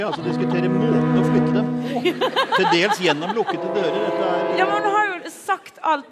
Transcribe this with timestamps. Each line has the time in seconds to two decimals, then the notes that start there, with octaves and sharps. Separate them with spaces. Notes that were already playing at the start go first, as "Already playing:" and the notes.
0.19 D#3 B3
3.49 G2 C#3 E3 F3 G#4 C5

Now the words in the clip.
vi altså å diskutere måten å flytte dem på. Til dels gjennom lukkede dører. Dette er Ja, men Hun har jo sagt alt.